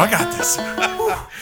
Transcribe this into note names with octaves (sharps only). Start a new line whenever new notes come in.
A3
F4
B4
A3
F#4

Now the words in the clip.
I got this. Whew.